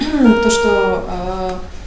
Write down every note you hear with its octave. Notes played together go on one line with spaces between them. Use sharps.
A#4